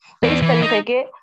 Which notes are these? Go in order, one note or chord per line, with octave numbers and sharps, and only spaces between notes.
E2 D5
E3
D#4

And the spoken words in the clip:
تو اس طریقے کے